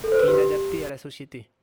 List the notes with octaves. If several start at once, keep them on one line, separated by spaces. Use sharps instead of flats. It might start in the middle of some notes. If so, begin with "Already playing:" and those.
A4
C5
B4
G4